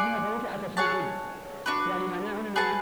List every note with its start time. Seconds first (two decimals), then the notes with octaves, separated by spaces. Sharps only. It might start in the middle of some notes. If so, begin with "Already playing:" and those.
Already playing: F4 G#4 D5 F#5
0.77 G#4 C#5 F#5 A5
1.66 D4 F#4 B4
2.56 G#4 B4 F#5 A5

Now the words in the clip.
بمنى ففتحت أسماعنا. يعني معناه أن